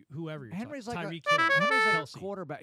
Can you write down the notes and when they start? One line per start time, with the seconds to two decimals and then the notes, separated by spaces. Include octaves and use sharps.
1.27 D5
1.38 E4
1.49 C#5
1.60 D5
1.71 A4